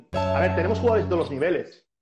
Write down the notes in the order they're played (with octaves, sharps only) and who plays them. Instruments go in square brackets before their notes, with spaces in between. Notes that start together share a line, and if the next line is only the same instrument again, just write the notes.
[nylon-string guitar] F#2 C#5 E5 A5